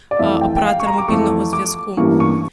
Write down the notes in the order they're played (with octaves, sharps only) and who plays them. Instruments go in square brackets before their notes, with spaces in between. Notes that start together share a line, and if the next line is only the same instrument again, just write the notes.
[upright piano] D5
F2 E3 A3 E5
G5
G5
F5
C#6
A#5
D6
F2 E3 A3 C#6
D6
A1 G2 E3 A#3 E4 C#6
C#6